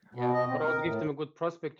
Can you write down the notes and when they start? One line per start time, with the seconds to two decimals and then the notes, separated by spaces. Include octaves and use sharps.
0.15 B2
0.32 D#5
0.47 C4
0.59 A#4
0.83 A2